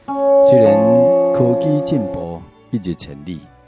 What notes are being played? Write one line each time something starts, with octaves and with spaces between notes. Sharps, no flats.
C#4
F3 C#5 A5